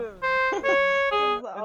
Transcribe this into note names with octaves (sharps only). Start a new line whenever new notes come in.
C5
C#5
G#4